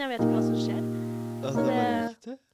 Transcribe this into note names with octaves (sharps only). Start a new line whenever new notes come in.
A#2 A#3 D#4 G4
A#3 D#4 A#4 C#5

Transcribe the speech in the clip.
Jeg vet ikke hva som skjer. Altså, Så det bare gikk det.